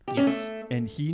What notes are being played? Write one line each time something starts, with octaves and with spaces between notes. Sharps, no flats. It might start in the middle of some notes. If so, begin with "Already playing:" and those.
G4
C#4
A3